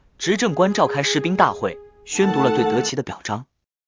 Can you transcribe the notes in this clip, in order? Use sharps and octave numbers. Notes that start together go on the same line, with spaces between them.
G#4
D#3 A3 A4 F#5 A5